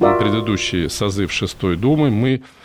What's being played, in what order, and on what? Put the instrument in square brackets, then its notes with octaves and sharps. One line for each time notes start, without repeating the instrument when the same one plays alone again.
[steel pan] F4 F#4 A#4 D5 E5